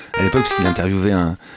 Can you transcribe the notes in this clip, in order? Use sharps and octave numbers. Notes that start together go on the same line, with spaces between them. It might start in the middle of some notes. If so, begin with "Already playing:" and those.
A#4
G#4
G4
F4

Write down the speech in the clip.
à l'époque, parce qu'il interviewait un,